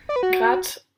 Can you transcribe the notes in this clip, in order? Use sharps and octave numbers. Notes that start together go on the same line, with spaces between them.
D5
B4
F#4